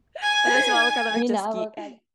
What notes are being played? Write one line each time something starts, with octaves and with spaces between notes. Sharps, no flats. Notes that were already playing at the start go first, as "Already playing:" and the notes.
G#5